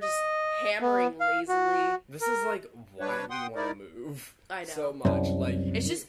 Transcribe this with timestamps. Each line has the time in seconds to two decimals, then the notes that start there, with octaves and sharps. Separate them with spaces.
0.02 D#5
0.81 B3
1.20 F5
1.49 F#4
2.21 A#4
3.00 G3 D4 B4 C#5
3.30 F#5 G5 C6 D#6
3.55 D#4 E4 A#4 D5
5.05 C2 F#2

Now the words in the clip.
just hammering lazily. This is like why we want to move. I know. so much. Like It's just